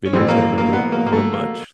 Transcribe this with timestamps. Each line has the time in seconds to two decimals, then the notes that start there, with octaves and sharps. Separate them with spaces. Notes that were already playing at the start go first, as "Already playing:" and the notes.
0.06 C#4
0.13 A1 A2 E3 C4
0.29 A#3
0.58 A#3
0.73 B3
0.92 A#3
1.06 A#3
1.12 A3
1.33 A#3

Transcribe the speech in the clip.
videos I remember on much